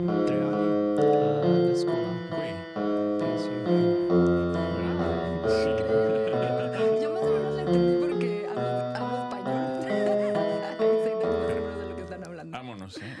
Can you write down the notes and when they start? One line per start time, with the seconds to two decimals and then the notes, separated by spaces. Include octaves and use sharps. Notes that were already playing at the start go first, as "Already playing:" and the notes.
Already playing: F3
0.08 G#2
0.53 G#2
0.98 D3
1.43 F3
1.88 E3
2.32 E3
2.76 G#2
3.21 E3
3.66 F3
4.10 F2
4.55 E3
4.99 E2
5.44 A2
5.89 A2
6.33 B2
6.78 A3
7.22 D2
7.67 F3
8.11 G#4
8.57 B2
9.01 B3
9.46 C3
9.90 G#3
10.35 E3
10.79 A3
11.24 E2